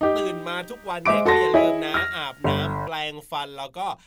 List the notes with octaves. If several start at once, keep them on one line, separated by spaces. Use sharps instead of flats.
D#4 G4
G#3 C5 E5 D6 D7
F#4 A4 A5 C6 A#6
E4 G#4 C#5 D#5 E5
F6 A#6
G1